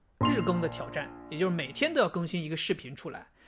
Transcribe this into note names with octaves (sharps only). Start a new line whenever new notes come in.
A#1 C6 F7